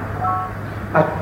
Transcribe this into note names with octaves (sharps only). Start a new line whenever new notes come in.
F#5 C#6 E6